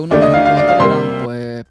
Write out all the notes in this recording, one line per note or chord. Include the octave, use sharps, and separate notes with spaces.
D#2 D3 A3 D5
D#5
F5
F5
D5
F5
C3 G3 A#3 C6